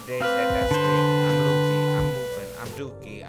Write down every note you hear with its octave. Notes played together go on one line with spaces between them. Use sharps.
C4 B4 F5 F6
D3 C5